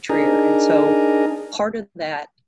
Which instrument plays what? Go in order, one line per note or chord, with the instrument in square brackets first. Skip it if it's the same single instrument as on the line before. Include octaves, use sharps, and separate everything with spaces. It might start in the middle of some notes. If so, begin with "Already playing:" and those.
[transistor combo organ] D4 D#4 G#4 A#4